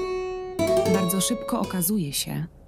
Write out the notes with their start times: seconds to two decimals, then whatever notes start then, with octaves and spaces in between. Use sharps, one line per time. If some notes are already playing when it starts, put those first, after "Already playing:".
Already playing: F#4
0.59 E4
0.67 F#4
0.77 G4
0.85 A4
0.94 C#5
1.64 B4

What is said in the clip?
Bardzo szybko okazuje się,